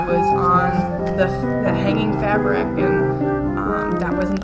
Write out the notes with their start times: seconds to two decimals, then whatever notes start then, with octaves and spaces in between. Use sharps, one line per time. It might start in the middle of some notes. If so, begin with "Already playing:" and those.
Already playing: G#5
0.09 G3
0.31 C3
0.49 F5
0.53 F2 G5
0.77 F2
0.89 D5
0.98 G3 D#5
1.20 C3
1.42 B3
1.66 C2
1.88 D#3
2.09 C3
2.32 B3 G#4
2.55 C2
2.77 D#3 G4
2.99 C3
3.21 D4 G4
3.43 G2 F4
3.66 G#3 D#4
3.88 F3
4.03 B4
4.10 D4 C5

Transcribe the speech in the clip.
was on the, the hanging fabric, and um, that was an